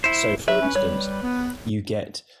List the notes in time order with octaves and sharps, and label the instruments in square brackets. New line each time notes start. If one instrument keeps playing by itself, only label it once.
[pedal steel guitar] E4 C5
[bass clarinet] F#3 [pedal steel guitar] B4 [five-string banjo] E5
[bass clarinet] C#4
[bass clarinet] G3 [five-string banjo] C#5
[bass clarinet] B3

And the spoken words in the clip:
So, for instance, you get